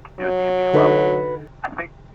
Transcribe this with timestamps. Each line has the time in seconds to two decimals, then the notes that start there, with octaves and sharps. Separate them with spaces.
0.19 F#3
0.74 D3 D#4 F#4 A4 B4